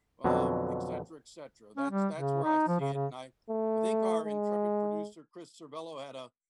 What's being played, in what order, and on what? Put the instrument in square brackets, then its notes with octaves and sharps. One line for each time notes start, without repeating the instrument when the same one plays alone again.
[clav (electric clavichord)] F2 B2 D3 F#3
[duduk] C#4
G3
C#3
D#4
F3
C#3
C#3
[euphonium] A3
G#3